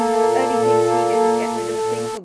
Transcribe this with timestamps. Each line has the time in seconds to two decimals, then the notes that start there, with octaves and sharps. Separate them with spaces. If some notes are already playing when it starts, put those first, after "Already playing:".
Already playing: A#3 A4
0.22 A#2
0.53 A#2
0.85 A#3
1.16 A#2
1.47 A#2
1.78 A#2